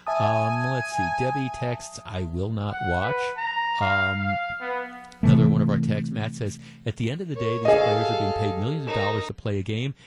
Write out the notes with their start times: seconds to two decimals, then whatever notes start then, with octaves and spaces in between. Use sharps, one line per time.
0.07 E5 G#5 A5 D#6
2.73 F#5
3.02 B4
3.37 A#5
3.82 F5
4.19 F5
4.61 B3
5.23 C3 E3 A3
7.35 A#4 C#5
7.65 G#4 A4 D#5 F5
8.01 G4
8.87 D#4 A#4 A#5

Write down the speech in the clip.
Um, let's see. Debbie texts, "I will not watch." Um, Another one of our texts, Matt says, at the end of the day, these players are being paid millions of dollars to play a game.